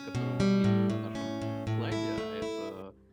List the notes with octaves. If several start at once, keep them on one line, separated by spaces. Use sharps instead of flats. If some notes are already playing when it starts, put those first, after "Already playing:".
Already playing: C#4
B2
G3
A2
A2
C#4
A2
A2
E4
A3
E4